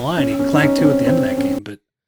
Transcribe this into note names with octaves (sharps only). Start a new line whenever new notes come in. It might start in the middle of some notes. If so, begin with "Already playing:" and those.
C#4
C#4
D#4
C#4
C4
C#4
C4
C#4